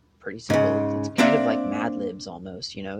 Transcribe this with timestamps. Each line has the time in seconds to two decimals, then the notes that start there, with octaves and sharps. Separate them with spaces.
0.50 G#2 C#3
1.18 A#3 C4 D4 D5 E5